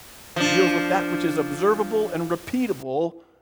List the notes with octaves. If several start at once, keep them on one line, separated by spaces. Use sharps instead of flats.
F3 D4